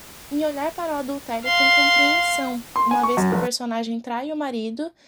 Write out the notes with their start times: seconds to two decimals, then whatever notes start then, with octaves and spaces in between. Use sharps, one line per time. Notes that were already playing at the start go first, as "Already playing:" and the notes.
1.45 F5 C6
2.76 C6
2.91 G#5
3.03 C#6
3.17 F#2
3.32 F1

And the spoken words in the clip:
em olhar para o adultério com compreensão, uma vez que a personagem trai o marido,